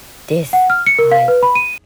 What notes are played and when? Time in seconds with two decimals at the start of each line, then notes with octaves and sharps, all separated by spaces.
0.53 F#5
0.70 F6
0.86 C#7
0.99 A#4
1.12 F5
1.28 B4
1.43 B5
1.55 D#7